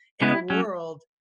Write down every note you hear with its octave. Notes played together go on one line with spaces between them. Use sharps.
C#3 G#3 B3 E4
F#3 C#4